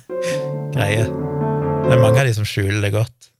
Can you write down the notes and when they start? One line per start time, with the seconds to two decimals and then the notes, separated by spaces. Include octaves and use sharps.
0.09 F#3 C5
0.31 D3
0.53 A3
0.75 F2
0.96 F#3
1.18 D3
1.41 A3
1.62 F2
1.84 F#3 C5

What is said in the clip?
greie. Det er mange av de som skjuler det godt.